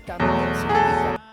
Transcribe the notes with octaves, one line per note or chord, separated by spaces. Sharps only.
E2 B2 F#3 A3
G#4
A4